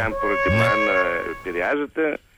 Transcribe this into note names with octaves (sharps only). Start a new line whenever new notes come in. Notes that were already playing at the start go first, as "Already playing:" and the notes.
C#5